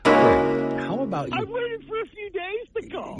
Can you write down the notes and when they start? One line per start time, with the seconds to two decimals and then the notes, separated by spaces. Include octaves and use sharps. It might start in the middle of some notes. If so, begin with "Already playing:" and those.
0.05 C#3 G#3 A#3 E4 F#4